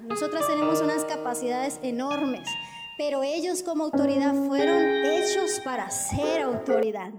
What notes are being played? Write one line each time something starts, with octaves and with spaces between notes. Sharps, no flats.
G#4
D5
D#3
G#5
A#5
C#4
G#4 G5 A#6
G5
D5
G5 G#5
E4 F#4 A4 C5 D5 D#5
E5
G#4 A4 C5 F5 F#5